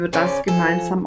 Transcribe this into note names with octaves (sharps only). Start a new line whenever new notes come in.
C#3 C#4 C5 D5
F3 A4 G#5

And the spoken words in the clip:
wir das gemeinsam